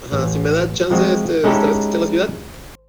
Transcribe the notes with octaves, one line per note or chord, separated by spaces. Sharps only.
A1
F3 G#3 C4 F#4
G#3 C#4 D#4 E4 G4 A4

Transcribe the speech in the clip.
Ajá, si me da chance este, esta vez que esté en la ciudad,